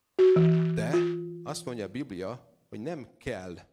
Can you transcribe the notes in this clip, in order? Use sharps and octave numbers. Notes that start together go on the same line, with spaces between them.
F#4
E3
F4